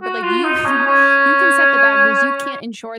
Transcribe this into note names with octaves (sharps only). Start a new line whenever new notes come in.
F#4
F4
D#4
C#4
C#4